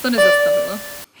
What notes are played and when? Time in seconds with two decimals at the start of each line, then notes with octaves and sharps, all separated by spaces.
0.18 D5